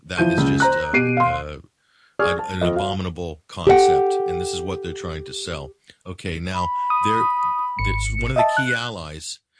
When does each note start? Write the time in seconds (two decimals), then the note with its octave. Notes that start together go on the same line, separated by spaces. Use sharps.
0.18 E3 F3 G6 D#7
0.38 C#2
0.60 C5 A#5 F#6
0.93 B2 G4 C7 D7 D#7
1.17 F5 C6
2.19 G#4 D5 C#6 F6
2.39 A5
2.61 F2 D#5
2.74 F#4 F5
3.67 G4 A4 B4 E5 F#5 G5
6.54 B5
6.90 D#6
7.79 G#1 C#7
8.36 D#5 E5 A5
8.57 F#6